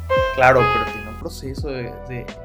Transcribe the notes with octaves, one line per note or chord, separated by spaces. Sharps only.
C5
G#4